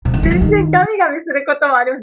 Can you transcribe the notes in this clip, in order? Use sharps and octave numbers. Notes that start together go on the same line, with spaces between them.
C3
D#3
F#3
F3
D#3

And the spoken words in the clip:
全然ガミガミすることもあります。